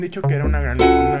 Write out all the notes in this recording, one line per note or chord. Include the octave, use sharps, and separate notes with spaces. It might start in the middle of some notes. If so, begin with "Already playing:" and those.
C#3
C#2
C#4 F4 F#4 A4 F#5 G#5